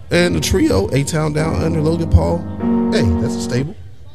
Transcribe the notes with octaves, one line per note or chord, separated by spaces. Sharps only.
C2 A#2 F#3
F#1 F#2 D#3 G#3 C4
A#1 A#2 F#3 A#3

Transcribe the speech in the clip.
And the trio, A Town Down Under, Logan Paul. Hey, that's stable,